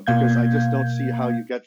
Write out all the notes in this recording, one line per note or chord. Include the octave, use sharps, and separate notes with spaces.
B2 A#3 F5 G6 G#6